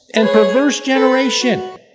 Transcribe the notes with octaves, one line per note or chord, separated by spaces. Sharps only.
B4
G#4 C#5
A4 B4
F#4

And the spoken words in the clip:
and perverse generation.